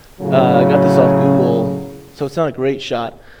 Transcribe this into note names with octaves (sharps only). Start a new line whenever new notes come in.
A2 C#3 F#3